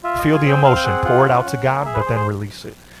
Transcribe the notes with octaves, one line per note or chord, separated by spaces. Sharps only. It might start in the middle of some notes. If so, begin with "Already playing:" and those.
F4 E5
G#4 D#5
G#5
C4 G5
C4 F5
G5
G#4 F#5
F4 F#5
C#4
C#4
A#3
G#4 E5
B4
C5
G#4
C5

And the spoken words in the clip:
Feel the emotion. Pour it out to God, but then release it.